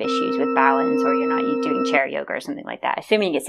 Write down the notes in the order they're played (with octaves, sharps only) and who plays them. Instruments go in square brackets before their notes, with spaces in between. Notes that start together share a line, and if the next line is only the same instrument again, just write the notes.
[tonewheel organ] C4 A#4 E6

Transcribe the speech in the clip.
issues with balance or you're not doing chair yoga or something like that, assuming it's